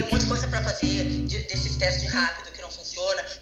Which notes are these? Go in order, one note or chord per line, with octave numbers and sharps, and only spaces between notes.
C#2 B2 A3 C#4
C#2 B2 B3 D4
C#2 B2
B3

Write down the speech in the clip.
Tem um monte de coisa para fazer de, desses testes rápidos que não funciona.